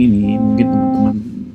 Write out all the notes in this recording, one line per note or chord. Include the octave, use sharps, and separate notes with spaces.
C4